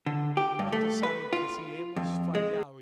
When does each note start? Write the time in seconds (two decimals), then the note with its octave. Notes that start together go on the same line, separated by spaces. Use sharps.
0.06 D3
0.37 G4
0.59 G2
0.72 A3
1.03 B4
1.33 F4
1.97 F2
2.35 G#3